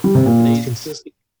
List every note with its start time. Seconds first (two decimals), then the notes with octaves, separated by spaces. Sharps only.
0.04 G3
0.15 C3
0.26 A#2